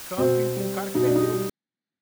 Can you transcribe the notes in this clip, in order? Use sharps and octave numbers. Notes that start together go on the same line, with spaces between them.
B2 C4
G3
B2 D#4
D4
D#4
G3